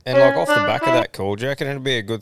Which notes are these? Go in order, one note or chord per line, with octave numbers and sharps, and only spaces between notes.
C#4
D4
E4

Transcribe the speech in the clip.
And like off the back of that call, do you reckon it'd be a good